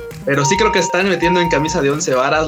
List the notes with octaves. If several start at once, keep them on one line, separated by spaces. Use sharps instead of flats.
A#5
A#5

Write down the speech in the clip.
pero sí creo que están metiendo en camisa de 11 varas.